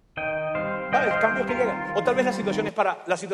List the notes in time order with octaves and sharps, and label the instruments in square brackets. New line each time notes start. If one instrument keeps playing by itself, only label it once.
[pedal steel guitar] D#3 D#5 G5
G3 C4 C5 F5
D#3 D#5 G5
C5 F5
G3 C4
F4 A#4
D#3 F4
G3 C4
D#3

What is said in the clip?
¿Sabes? Cambios que llegan. O tal vez las situaciones para,